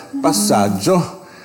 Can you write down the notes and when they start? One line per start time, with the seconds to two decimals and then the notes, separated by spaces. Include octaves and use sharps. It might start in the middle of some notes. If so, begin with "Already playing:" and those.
0.13 C#4
0.23 D4
0.34 G#3
0.67 F#3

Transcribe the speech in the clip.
passaggio